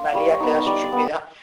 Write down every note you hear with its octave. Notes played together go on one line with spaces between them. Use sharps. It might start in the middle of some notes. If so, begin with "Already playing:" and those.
Already playing: A#3 F4
G3 C#5
C#5
B3 D#4
D#5
G3 D5
D5
B3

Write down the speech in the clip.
María queda susumida